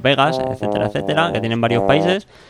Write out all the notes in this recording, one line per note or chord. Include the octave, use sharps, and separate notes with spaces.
C3
G#2
G2
G2